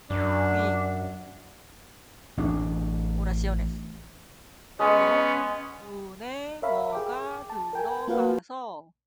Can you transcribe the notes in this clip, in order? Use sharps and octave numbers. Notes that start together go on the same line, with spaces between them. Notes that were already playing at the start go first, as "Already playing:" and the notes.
F#2 D4
A1 D4
G#3 B3 C#4
A#4 C#5 E5 F5 B5
G#4 G5 D6
A5
A#4 G5 G#5
A#3 F4 F#4 B4 F5 F#5